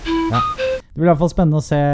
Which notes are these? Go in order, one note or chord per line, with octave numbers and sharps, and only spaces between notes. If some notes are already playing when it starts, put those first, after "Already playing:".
E4
D#6
C5